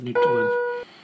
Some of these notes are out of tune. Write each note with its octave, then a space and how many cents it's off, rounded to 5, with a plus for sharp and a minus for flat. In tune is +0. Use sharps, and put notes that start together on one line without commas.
B4 -35